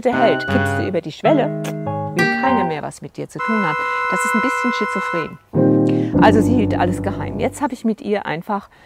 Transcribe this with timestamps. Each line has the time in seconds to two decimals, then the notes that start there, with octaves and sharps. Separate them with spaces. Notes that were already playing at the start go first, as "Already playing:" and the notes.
0.13 C3 C4 D#4 F#6
0.48 G2 C#3
1.25 D#3 G#3 E5
1.86 G#2 C#5 G#5
2.19 A#3 G4
2.43 F#2 B3 C#5 A#5 C6
3.39 B4 C6 E6
5.53 A#2 D#3 G3 C4
6.13 G1 F#2 F3 D4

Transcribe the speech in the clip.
der hält. Kippst du über die Schwelle, will keiner mehr was mit dir zu tun haben. Das ist ein bisschen schizophren. Also sie hielt alles geheim. Jetzt habe ich mit ihr einfach,